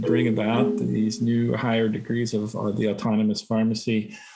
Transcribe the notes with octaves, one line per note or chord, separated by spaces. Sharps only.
E4 G#4 A4 B4
G#3 A3 B3 G#4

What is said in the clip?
bring about these new higher degrees of, of the autonomous pharmacy